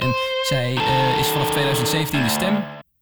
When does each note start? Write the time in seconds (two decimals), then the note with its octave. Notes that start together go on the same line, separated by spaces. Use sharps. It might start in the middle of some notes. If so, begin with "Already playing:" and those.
0.02 C5
0.77 D#3 A4
2.14 D2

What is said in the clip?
En zij eh, is vanaf 2017 de stem.